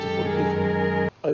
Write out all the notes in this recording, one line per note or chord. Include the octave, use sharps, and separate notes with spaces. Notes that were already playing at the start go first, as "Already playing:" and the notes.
Already playing: F#2 D#3 G#3 G4 A4
G#4 A#4